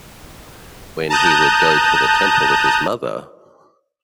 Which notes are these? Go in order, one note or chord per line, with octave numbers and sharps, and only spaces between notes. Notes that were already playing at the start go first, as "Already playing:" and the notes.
A5 A#5 D#6 F#6 G6